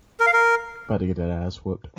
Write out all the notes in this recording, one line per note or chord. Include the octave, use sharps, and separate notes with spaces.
A#4
F5
A#4